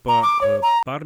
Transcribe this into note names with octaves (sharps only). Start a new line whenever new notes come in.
A#5
D6
C#5
A#5